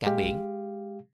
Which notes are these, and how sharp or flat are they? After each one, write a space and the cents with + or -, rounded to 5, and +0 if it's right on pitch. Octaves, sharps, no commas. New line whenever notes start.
G#3 +0 G4 +10 F5 -10